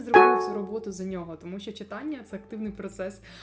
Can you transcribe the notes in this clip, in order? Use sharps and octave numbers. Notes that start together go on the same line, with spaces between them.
F#4 A4 G#5